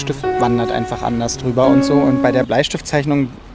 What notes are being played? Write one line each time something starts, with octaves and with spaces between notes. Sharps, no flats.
F#4
C#4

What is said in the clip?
Stift wandert einfach anders drüber und so. Und bei der Bleistiftzeichnung,